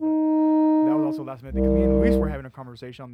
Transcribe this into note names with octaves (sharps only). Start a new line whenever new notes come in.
D#4
C2